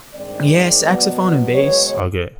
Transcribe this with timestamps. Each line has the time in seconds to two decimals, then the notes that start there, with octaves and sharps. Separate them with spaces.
0.14 G2 D#3 G#3 C4 D5
0.84 B2 F#3 B3
1.54 B2 G#3 B3 C#5